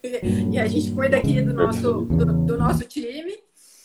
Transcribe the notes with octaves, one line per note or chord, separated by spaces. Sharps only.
G2 A#2 F#3
A1 C#3 G#3
F#2 A#2
E2 C#3
A1 D#2